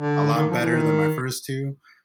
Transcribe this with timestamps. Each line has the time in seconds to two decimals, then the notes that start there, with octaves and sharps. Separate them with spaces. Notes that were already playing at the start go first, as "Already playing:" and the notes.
Already playing: D3
0.33 D#3
0.50 F3
0.60 E3
0.73 D#3